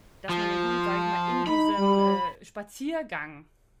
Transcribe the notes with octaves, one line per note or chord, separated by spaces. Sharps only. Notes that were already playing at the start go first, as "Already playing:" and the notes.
F3
D#4 B5
G3